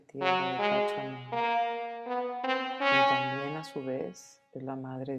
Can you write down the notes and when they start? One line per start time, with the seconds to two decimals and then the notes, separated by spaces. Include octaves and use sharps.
0.21 F#3
0.59 G#3
1.32 A#3
2.07 B3
2.44 C4
2.81 C#4